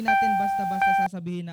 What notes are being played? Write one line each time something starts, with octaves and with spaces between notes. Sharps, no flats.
G5
G5